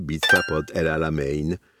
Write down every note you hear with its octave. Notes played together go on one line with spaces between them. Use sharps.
A5
G5
F6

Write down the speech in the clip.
bitwa pod El Alamein